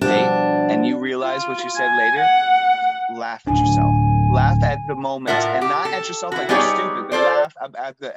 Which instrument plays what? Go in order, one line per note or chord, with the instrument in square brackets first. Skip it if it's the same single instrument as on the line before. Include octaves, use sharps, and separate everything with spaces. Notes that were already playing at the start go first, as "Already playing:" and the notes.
[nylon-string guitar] B2 F3 G3 [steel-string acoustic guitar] D4
[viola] F4
G#5
F#5
[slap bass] D1 D4 [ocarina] G#5
[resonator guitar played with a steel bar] A2 F4 A#4 E5 F#5
G4
A4
E4 F#4
G3 B3 D#4 G4 G#4 C#5
F4 A4 C5 D5